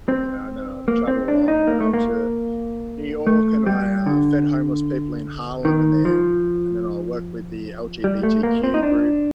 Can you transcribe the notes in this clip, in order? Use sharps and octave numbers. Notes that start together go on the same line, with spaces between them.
C4
A#3
C4
D4
D#4
A#3
A3
A#3
A3
G3
D3
D#3
F3
G3
A3
A#3
C4
D#4
D4